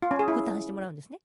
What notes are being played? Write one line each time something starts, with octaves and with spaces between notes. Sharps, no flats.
F4
C#4
G#4
E4